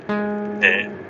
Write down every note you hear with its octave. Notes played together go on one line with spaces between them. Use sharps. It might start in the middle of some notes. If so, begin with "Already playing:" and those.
G#3